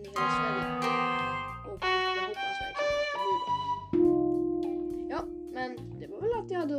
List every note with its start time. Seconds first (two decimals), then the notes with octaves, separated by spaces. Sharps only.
0.16 D#3 E3 B3 C#4 D#5 C6 D#6
0.82 G4 A#4 C5
1.82 F#4
2.37 G5
2.76 D5
3.18 B5
3.93 D#4 F4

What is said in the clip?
i hela Sverige. Och jag hoppas verkligen att det blir det. Ja, men det var väl allt jag hade